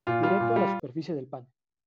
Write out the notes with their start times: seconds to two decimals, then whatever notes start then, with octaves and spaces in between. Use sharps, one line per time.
0.07 A#2 F4
0.23 G3 F4
0.40 A#2
0.56 G3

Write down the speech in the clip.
directo a la superficie del panel.